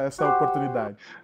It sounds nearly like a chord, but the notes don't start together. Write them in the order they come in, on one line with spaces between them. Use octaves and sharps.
F#4 G4 C5